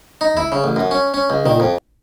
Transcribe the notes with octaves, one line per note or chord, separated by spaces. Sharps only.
D#4
E4
C#3
A1
F#2
C#4
C#4
C#2
D#3
F2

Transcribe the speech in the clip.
Mm. Um,